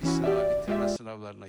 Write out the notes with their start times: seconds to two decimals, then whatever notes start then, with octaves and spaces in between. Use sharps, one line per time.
0.03 E3 C#4 E4 F#4
0.24 G4 D5 E5
0.37 D5
0.68 G#3 F4 G4 D5 E5